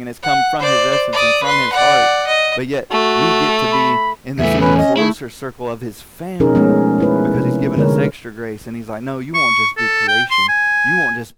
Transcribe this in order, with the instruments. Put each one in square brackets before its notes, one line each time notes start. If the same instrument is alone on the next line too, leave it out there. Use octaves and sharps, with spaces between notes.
[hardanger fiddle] F#5
C5 D5
D5 D#6
B4 C6
D5 F#5
D#5
[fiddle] A3 [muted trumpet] F#4
[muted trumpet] B5
[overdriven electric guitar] E2 A3 [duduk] E3 [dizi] E5
[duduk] C#4 [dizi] B4
[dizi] D#5
[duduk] A3 [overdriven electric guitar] E4 [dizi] G#4
[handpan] B2 F3 C#4 D#4 G#4 A#4
F3 G#3 A3 B3 C#4
A3 E4 B4
C3
D3 G#3 A#4 C#5
[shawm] C#6
A4
G5
C6
G#5